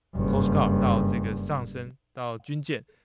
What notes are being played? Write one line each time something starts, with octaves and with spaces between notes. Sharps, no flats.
F#1 G2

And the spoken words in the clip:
coast guard 到这个上升到军舰，